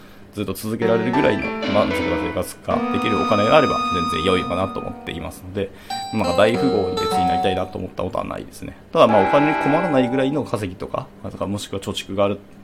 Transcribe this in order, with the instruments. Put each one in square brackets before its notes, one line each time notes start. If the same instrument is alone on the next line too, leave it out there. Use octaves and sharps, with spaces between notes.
[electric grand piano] F#3
E4 G4 A5
A3 D7
[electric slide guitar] C4 D#4 D5
[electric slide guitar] A3 D#4 [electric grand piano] B4
[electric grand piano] A#3 B3 D6 [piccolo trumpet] D#6
[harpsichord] G5
C4
F#2
A4
F#3
[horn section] G2 D4 E4 [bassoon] G3 [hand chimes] G#5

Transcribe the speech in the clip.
ずっと続けられるぐらいの満足な生活ができるお金があれば全然良いのかなと思っていますので、なんか大富豪に別になりたいなと思ったことはないですね。ただまあお金に困らないぐらいの稼ぎとか、とかもしくは貯蓄がある、